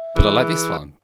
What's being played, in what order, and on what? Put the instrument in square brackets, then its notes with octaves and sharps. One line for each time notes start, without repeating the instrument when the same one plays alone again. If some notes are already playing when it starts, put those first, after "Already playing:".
Already playing: [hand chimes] E5
[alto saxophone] E3 [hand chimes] G#4
[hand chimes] B4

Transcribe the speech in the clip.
But I like this one.